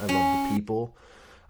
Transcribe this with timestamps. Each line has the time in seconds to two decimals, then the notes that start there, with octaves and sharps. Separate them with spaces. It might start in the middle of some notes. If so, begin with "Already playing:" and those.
0.09 C#4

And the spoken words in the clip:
I love the people,